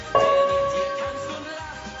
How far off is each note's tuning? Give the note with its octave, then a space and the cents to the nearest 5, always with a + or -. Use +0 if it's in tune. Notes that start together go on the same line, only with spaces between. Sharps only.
C#5 +5